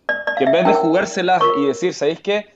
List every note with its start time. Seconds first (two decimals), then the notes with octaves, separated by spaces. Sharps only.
0.09 D5
0.27 D5
0.37 F5
0.47 E5
0.65 C#4 E4 A#4 C#5 G5
1.40 F4 A#4 C#5 C#6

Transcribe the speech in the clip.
Que en vez de jugárselas y decir, ¿sabéis qué?